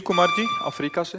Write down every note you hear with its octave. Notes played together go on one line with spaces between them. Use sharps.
D6